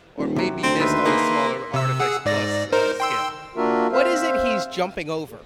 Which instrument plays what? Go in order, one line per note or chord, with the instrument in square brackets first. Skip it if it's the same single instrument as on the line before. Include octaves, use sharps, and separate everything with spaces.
[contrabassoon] D#1
[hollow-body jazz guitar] C3 F#3
[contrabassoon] D2 [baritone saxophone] C4
[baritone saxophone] D#2 [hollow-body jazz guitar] D#3 D#4 [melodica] B4 E5 C6
[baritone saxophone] A#3 [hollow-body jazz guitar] D#4 G#4 F#5
[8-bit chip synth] C3 E6
G#4 F#5 E6
G#2 D5 A#6
D#4 A#4 C5
G5 C6 E6
[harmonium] A#3 D4 F4 F#4 A#4 E5
C4 C5 E5 F5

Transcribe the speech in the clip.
or may be missed on a smaller Artifacts Plus uh, scale. What is it he's jumping over?